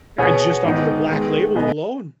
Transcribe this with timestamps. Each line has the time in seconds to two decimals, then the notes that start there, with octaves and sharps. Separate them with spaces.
0.18 B2 B3 G#4 C#5
0.64 G#2 D#3 B3 D#4
1.09 D#3 G#3 B3
1.55 B2 B3 G#4 D#5